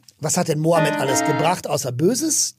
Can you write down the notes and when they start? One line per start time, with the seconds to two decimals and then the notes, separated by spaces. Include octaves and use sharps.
0.75 G#3 D4 D#4 G#4 D#5
1.05 C#4 D#4 A4 F5 A#5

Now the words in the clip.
was hat denn Mohammed alles gebracht außer Böses?